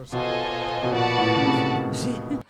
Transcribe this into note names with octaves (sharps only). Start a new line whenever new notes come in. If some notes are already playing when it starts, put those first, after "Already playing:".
B2 F4 A4 C5 D#5 G#5
B2
A#2 F#4 B4 D5 F#5 A5
A2
C#3
C3